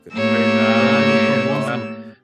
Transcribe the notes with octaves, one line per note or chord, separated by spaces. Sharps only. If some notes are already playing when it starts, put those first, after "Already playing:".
A2 A#3 G4 C#5 E6